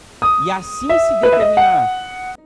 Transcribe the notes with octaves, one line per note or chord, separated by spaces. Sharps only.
D#6
E5
B4
E5
D#5
F#5